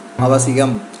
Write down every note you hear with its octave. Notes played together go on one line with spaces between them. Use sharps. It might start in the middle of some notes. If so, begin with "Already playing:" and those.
B2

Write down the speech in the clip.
அவசியம்.